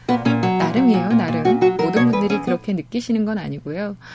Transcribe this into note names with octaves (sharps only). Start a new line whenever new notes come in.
A#2 B3
A#2 C#4
F#3
A#2
F#3
A#2
A#2
A#2
A#2 F#4
F#3 F#4
F#3 A#4
B2 C#5
E2 B4
E2 C#4
B3